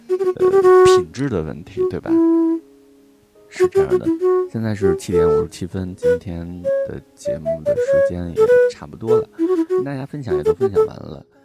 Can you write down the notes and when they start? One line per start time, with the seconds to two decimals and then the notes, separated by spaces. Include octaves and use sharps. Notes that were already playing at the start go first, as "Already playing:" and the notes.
0.09 F#4
0.19 G4
0.25 F#4
0.40 F#4
0.51 G4
0.62 F#4
1.77 F#4
2.07 E4
3.60 F#4
3.75 G4
3.90 F#4
4.05 E4
4.21 F#4
4.82 G4
5.12 A4
6.03 B4
6.65 C#5
7.25 D5
7.46 E5
7.66 D5
7.76 B4
7.87 C#5
8.37 A4
8.47 B4
9.08 A4
9.39 E4
9.48 F#4
9.56 E4
9.70 F#4
10.30 F#4
10.45 A4
10.60 G4
10.75 A4